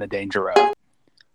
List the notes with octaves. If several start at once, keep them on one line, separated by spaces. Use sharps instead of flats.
G#4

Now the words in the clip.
the danger of.